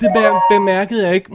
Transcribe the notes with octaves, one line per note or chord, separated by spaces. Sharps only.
D#5
F#5
C#6
C#5
A#5